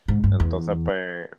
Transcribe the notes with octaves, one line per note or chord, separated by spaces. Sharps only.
G#2
G2
E2